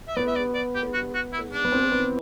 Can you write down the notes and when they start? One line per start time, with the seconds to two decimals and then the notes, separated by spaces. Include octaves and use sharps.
0.08 E5
0.16 B3 D5
0.27 E5
0.36 D5
0.55 D5
0.75 G4
0.93 F#4
1.14 F#4
1.33 E4
1.53 D4
1.65 B3
1.72 C4
1.92 B3